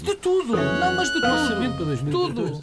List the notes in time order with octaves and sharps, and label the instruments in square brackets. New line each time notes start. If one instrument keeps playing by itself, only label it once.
[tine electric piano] F2 E3 F#3 [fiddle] C#4 C#5 [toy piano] A4 E5 [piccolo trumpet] F#6
[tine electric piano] F2 [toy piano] B4 F5 [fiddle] D#5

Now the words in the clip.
de tudo, não, mas de tudo. orçamento para 2014.